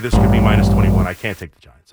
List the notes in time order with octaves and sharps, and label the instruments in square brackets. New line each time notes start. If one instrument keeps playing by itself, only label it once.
[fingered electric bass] A1 G2